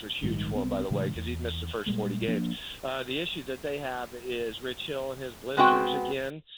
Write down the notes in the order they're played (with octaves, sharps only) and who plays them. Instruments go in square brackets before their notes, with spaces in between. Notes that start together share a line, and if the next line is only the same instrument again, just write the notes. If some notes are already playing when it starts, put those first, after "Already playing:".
[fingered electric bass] A#1 G#2 D#3 G3
C2 B3 C4
A2 C#3 E3 G#3
E2
A#2 G3 G#3 A#3
F3 A#3 D4
[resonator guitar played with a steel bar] G#3 B3 C4 F#4 G5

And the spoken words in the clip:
was huge for them, by the way, because he'd missed the first 40 games. Uh, the issue that they have is Rich Hill and his blisters again.